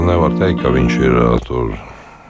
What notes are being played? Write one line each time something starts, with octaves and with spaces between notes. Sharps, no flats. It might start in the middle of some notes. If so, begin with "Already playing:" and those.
Already playing: F3 A#3 D4
F3 A#3 D4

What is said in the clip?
nevar teikt, ka viņš ir tur